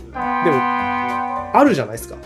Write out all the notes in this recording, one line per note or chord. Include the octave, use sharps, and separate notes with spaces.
B3 G5 C6